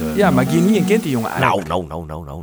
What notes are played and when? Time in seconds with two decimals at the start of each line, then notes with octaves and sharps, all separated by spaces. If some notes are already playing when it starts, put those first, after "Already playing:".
Already playing: A#3
0.20 F#3
0.46 C3 A#3
0.74 F#3